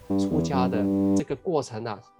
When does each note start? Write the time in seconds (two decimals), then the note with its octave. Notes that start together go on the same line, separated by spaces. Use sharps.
0.10 G2
0.31 E2
0.52 F#2
0.73 G2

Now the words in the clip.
出家的这个过程啊，